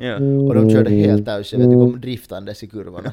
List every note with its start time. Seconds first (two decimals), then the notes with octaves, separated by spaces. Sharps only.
0.17 C#3
0.52 A2
0.87 G#2
1.55 B2